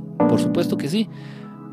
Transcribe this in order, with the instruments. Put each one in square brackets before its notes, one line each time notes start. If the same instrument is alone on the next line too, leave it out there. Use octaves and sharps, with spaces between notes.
[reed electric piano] A#2 F3 G#3 A#3 B3 D4